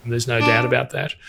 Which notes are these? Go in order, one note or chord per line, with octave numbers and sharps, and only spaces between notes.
D4